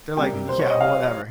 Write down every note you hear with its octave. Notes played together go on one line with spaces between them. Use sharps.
C3 G3 A#3 G5
C5
C#5
D#5
F5